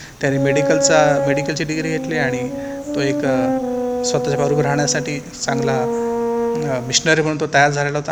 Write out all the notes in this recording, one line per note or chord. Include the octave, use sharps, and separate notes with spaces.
C#4
C4
B3
C#4
D4
C4
B3
A#3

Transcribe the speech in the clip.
त्याने मेडिकलचा मेडिकलची डिग्री घेतली आणि तो एक स्वतःच्या बरोबर राहण्यासाठी चांगला मिशनरी म्हणून तो तयार झालेला होता.